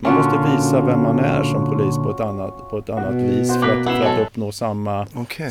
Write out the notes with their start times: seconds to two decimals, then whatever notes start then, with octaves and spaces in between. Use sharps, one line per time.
0.05 A#2 D3 C#4 F4 F#4
2.97 B2 F#4
3.49 F#4 C5
3.62 A#3 B4 D6 F#6 B6
3.86 B3 E4 C7 E7
4.02 F#3 G#3 A4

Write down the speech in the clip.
Man måste visa vem man är som polis på ett annat, på ett annat vis för att, för att uppnå samma, Okej.